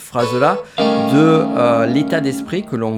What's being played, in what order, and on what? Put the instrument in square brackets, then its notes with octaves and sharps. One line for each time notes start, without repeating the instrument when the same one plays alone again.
[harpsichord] A4 B4 C#5
[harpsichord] D#3 G3 A3 [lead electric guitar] C#4 F5